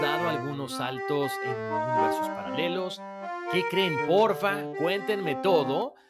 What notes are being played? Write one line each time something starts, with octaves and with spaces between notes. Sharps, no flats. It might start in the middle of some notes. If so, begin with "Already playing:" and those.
Already playing: F4 A4
A#2
A#2
C4
G4
G4
A3
D#4
G3
G3
C4
G3
G3
F4
A#4
A#4
D3
D3
D3
G4
C4
C4
D#3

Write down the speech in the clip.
dado algunos saltos en universos paralelos. ¿Qué creen? Porfa, cuéntenme todo